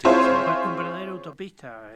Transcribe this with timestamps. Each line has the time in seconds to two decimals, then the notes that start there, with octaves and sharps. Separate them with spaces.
0.05 C4 E4 F4 G#4 C5 C#5